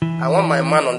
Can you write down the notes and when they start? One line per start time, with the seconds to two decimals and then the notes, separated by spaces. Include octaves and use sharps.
0.02 E3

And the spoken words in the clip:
I want my man on